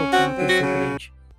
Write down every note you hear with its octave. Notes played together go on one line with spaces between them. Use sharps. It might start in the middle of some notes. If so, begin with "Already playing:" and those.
Already playing: C#4
C4 F#4
F#3
F#4
C#3